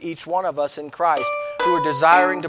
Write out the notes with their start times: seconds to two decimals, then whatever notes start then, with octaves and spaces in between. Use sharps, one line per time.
1.17 D5
1.59 B4
2.12 D3